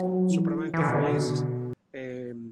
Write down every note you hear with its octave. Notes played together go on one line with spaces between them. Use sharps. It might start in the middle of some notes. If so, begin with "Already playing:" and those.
Already playing: F#3
E3
E3
D3
B2
D3
B2